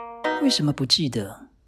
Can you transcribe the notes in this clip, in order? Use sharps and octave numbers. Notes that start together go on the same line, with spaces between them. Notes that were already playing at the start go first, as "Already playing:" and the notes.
Already playing: A#3
B2 D#4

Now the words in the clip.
为什么不记得？